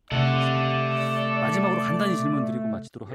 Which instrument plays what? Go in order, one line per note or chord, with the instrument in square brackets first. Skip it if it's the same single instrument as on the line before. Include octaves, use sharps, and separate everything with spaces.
[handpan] C3 [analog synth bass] A3 [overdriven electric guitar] A4 F#5 [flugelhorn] D5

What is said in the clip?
예. 알겠습니다. 마지막으로 간단히 질문 드리고 마치도록 네.